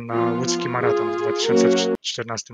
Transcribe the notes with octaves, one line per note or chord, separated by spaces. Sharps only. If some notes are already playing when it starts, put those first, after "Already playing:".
F3 B3 F4
F4
F4 G#4
F#3 A#3 C#4 F#4 A#4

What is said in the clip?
na łódzki maraton w 2014